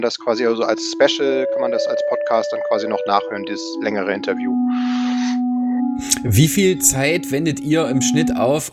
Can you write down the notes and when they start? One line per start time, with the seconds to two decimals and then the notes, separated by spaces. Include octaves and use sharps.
0.20 E4
1.21 C#5
1.72 D5
2.74 B4
3.23 E4
3.74 C#4
4.25 B3
5.77 C#4
6.28 C#4
7.80 B3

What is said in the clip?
das quasi also als Special, kann man das als Podcast dann quasi noch nachhören, dieses längere Interview. Wie viel Zeit wendet ihr im Schnitt auf,